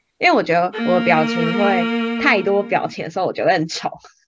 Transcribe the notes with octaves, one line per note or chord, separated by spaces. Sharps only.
A#3 A#4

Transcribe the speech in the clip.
因为我觉得我的表情会太多表情的时候，我觉得很丑。